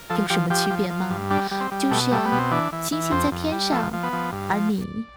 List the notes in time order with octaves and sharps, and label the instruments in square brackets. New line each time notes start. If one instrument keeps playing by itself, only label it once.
[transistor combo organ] F3 A4
F3 G4
F3 G4
F3
F3
G2
G3 D4
G3
C4
G3
B2 A3
G3 A3
B3
B2
C4
E3 D4
E3
E3
F2 C4
F2
G3
F3 A3
F3
B3
F3
G2
F3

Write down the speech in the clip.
有什么区别吗？就是呀星星在天上而你